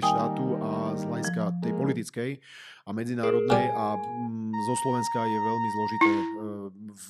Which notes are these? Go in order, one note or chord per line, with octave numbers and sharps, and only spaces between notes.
D#3 G3 A#3 G5 G#5 D#6
F3
G#3 A#3
G#4 A#4
A#2 G3 G#5
A#5
E4